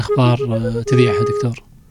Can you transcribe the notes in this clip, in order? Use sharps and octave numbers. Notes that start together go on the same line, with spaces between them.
G#4
E4
G#4
C#5
B4
A#4
G#4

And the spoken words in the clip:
أخبار آه تذيعها دكتور.